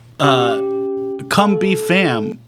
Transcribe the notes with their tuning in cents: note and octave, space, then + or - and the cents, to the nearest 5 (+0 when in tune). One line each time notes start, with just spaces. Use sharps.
C#4 +0 G4 +0
A4 -25 F5 +0